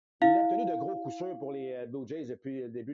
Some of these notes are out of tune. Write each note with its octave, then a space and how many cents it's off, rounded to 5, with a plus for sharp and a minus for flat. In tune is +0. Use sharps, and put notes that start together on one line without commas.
E4 +0 F5 +0